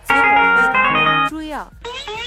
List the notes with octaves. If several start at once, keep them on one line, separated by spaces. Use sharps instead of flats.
C#4 A#4
C#4 G#4
A#4
F#3
C4
G#3 C5
C#5
D#3
D#5
C#4 D#5